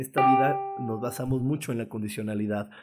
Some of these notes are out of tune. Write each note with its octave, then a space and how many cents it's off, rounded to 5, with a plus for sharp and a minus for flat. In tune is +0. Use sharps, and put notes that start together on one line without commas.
G4 +5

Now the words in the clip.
esta vida nos basamos mucho en la condicionalidad.